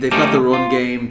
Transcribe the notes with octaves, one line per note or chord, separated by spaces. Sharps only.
A3 A#3 C#4 D#4 G4 A4
F4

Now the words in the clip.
They've got the run game.